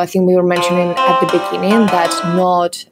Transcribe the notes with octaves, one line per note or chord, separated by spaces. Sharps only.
F3
C4
G3
G#3
D3
E4